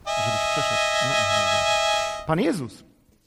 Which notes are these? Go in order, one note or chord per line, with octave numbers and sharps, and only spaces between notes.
D#5 E5 G#5